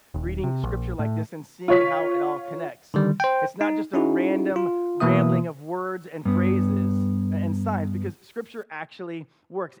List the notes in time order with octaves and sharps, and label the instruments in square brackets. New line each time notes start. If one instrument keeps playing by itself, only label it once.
[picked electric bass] D#1
C3
A#1
A2
[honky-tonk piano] F4 C#5 B6
[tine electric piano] D3 D#3 G3
C5 G5
D#4
C#4 D#4 E4 F#4 G#4
F4
B2 E3 A#3 E5 D#6
[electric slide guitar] G2 B3